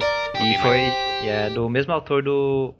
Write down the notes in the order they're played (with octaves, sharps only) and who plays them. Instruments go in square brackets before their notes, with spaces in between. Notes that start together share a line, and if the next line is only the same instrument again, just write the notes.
[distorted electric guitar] A#4 [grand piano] D5
[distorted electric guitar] G4
[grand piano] C5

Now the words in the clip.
Alguém E foi. E é do mesmo autor do.